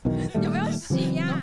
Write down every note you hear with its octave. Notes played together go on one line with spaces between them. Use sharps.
B1 E2 B2 D#3
A#2 D#3 G3 A3
C#3 E3 F#3 C4